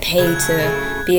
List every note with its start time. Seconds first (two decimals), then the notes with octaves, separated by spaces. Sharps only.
0.18 C#3 F#3 A3 E4 G#6
0.27 F#6
0.36 G#6
0.59 C#3 F#3 A3 E4